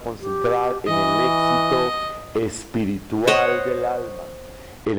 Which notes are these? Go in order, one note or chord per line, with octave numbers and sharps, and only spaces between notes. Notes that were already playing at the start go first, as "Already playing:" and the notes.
G4
E3 D#5
C5 C#5 D#5 F#5